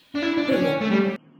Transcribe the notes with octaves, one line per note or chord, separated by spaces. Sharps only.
D4
E4
D4
C#4
A3
G3